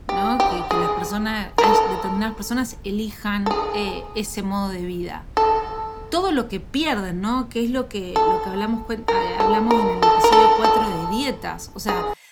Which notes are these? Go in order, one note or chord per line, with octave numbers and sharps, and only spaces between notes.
G4
G4
G#4
A#4
A4
A4
G#4
A4
A4
A#4
A4
A#4
A4
A#4
A4
A4
G#4